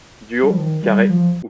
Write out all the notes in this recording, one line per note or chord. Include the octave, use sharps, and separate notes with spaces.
G3
F3
D#3
G3
F3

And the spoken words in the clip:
Duo, carré ou